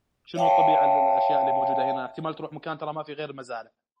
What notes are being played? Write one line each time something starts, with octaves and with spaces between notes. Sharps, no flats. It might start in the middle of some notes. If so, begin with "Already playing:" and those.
C#5 E5 F5 G5 A5